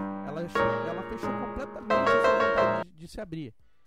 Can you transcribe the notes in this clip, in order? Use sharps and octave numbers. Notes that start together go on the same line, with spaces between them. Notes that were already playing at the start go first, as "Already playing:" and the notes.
Already playing: G2 G3
A#2 G#3 A#4 C#5
A#2 G#3
A#2 G#3 C5 E5
A#4 C#5
C5 E5
A#4 C#5
A#2 G#3 C5 E5